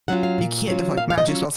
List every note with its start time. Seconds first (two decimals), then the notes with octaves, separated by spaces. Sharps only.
0.08 F#3 C#4 F4 F#5
0.23 F5
0.38 A#2
0.67 F#3 C#4 F4
0.97 A#2 F5
1.10 F5
1.18 D#5
1.28 F#3 C#4 F4